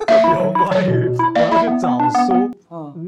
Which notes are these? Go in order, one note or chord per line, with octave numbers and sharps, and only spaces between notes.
A#3 E5
E4
F#3
E4
F#3 C#5
B2
B2
E4
A#3 D5
E4 E5
B3
B3
D4
B3
B3